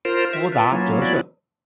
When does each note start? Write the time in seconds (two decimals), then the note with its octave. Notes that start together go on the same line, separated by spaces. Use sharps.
0.05 F4 A#4 C5
0.33 E5
0.52 F4 B4
0.72 F#3 A#3 C#4 E4 F4
1.02 B3 C#4 E4 F#4 D5